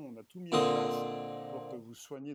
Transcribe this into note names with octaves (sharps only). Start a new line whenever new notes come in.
A#2 D3 C4 D#5